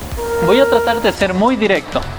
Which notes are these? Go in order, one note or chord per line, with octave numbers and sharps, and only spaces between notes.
A#4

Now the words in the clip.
voy a tratar de ser muy directo